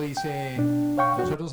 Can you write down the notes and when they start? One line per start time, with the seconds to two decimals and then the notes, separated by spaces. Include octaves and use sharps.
0.17 G5
0.56 B2 D4
0.98 C#5 F5 G5 C#6
1.19 F2 F#4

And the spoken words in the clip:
dice, nosotros